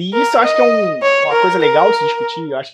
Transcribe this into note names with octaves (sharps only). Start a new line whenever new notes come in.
A#4
D#5
C#5
A#4
A#4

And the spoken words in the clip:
E isso eu acho que é um- uma coisa legal de se discutir, eu acho